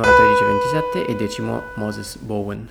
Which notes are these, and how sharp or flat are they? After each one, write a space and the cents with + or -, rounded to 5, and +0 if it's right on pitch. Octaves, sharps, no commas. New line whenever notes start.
B4 +0